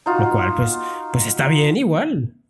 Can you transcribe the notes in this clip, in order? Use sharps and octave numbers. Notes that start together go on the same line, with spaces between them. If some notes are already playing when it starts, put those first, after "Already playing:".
D#4 F4 F#4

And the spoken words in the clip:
lo cual pues, pues está bien igual.